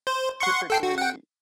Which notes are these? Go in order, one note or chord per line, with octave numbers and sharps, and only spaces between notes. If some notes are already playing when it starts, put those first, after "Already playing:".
C5
F#5 C6 C#6
A4 G5 C7
F#4
F#5 G5